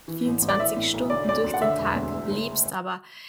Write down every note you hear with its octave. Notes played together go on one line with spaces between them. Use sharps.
E3
A1
A1
D5
E3 E5
A2
B1
D3 D5
D2 D5
D2
F#5
D3 E5
E1
D2
E2
F#1